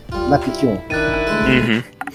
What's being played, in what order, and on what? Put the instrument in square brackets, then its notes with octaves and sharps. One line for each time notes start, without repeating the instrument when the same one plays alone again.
[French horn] A2 [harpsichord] G3 F4
[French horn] E4
[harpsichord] D#3 D4 [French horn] E4 [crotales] F#6 A6 D#7
[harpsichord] D2 G#3 A4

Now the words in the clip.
na pick 1. Uhum.